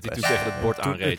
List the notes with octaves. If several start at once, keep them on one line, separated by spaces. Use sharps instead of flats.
D5 E5 F#5 G5 A#5 C6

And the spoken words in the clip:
dat hij toen tegen het bord toen- aanreed.